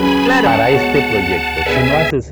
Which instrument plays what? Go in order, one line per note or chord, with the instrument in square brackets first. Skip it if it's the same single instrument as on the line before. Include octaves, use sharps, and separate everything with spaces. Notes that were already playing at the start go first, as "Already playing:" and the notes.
Already playing: [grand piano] F#3 C#4 G#4 B4 [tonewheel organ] G#5 B5
[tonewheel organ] A5
B5
F#5 A5
[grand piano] G#3 B3 F#4 C#5
[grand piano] B2 G#3 D4 G#4 B4 [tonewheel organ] E5 G#5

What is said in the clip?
Claro. Para este proyecto. Si no haces